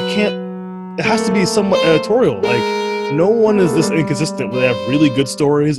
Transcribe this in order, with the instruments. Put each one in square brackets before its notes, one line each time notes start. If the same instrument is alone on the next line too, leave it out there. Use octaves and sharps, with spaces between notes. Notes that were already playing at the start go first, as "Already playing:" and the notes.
Already playing: [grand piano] F#3 [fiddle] B4
[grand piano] A3
A#3
A3
[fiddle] C5
[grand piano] G#3 [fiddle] A#4
[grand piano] B3
A#3
A3
G#3
G3
[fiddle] C5